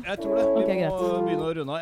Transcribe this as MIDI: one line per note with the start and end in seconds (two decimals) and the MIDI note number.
0.19 0.77 61
0.19 0.77 64
0.19 0.77 69
0.19 0.77 73
0.99 1.40 55
0.99 1.40 65
0.99 1.40 69